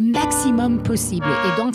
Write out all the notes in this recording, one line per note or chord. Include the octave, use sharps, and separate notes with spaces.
F1 A#1 F2 D4 B4 B5
D#2 A2 G3
A#3 C#5